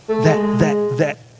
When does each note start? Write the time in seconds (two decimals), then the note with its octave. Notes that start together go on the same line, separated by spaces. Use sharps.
0.09 A3
0.25 G#3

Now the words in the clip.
that, that, that,